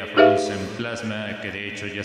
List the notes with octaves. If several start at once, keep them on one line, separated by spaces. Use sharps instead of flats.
D#4 G4 G#4 B4 E5 F5